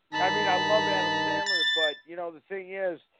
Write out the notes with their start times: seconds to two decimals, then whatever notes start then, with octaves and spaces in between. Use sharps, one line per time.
0.13 G2 D#3 D#4 A5 B5
1.46 A6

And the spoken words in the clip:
I mean, I love Adam Sandler, but you know, the thing is,